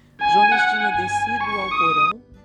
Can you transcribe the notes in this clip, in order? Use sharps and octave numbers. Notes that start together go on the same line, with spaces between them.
G#5
F#5
G#5
C#6
D#6